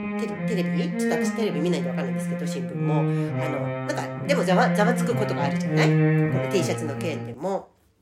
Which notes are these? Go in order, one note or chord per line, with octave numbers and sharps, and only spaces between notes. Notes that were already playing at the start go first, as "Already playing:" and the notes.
Already playing: G#3
F3
A#3
G#3
F3
D#3
C3
C3
F3
C3
F3
D#3
C3
A#2